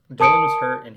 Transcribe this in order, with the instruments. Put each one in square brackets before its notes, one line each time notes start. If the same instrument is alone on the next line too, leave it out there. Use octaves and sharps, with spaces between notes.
[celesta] A#4 A5 D#6 C#7 D7